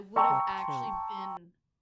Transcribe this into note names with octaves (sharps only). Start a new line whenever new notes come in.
G5 A5 A#5 C6 C#6 E6